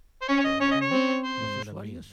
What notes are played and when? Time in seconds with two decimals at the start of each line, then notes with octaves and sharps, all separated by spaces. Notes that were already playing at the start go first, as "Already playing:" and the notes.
0.21 C5
0.28 C#4 C#5
0.39 C#5
0.44 D#5
0.60 C#4 C#5
0.71 D#5
0.81 C#5
0.91 C4
1.23 C5